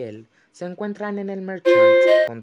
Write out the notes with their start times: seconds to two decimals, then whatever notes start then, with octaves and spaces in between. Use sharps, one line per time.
1.66 F4 C5
2.06 D#5